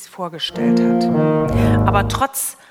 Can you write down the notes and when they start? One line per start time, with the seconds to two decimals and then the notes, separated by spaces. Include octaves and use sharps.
0.52 F3 A#3
1.13 D#3
1.50 G#1 D#2